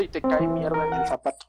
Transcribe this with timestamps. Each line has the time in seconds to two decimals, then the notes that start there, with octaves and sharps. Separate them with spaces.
0.24 C4
0.40 E3
0.74 A#4
0.92 F#5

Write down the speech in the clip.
y te cae mierda en el zapato.